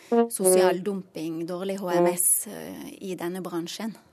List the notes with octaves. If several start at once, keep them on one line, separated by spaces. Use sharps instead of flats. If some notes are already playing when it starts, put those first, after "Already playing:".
A#3
F#3
F3